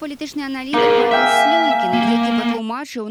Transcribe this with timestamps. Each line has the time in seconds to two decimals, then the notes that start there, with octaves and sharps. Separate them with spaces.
0.74 A#3 D#4 G#4
1.11 E5 F5 G5 G#5
1.93 A#3